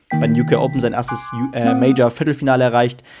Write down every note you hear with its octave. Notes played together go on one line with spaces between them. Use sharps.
D#3 A#3 G5 B6
G#5 C6 D6 F#6
A#3 C4 F5 F#5 D#6